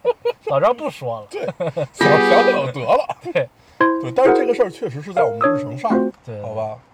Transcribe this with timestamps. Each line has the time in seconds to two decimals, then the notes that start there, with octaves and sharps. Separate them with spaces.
2.01 G3 B3 F4 G4 G#4 B5
3.80 E4 C5 C6 G#6
4.25 E4 F#4 G#4 A#4 C5 F#5
5.17 A#4 F5
5.41 D4 C#5 D#6 E6
5.90 A3 C4 F4 F#4 C5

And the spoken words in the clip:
早知道不说了。想想想就得了。对对，但是这个事儿确实是在我们的日程上，对，好吧？